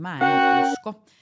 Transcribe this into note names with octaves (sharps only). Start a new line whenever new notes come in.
C#4 F#4 A#4 F#5 G5